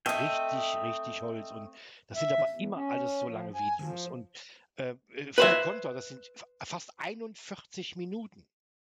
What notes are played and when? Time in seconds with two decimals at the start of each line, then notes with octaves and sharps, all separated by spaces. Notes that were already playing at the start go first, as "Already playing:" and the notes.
0.06 A3 C4 D#5 E5 G5
2.16 E5
2.55 E2
2.75 C#4
3.26 F3
3.55 G#5
3.79 F3
5.38 B4 C5 E5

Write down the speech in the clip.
richtig, richtig Holz und das sind aber immer alles so lange Videos und äh, äh, Philipp Konter, das sind fast 41 Minuten.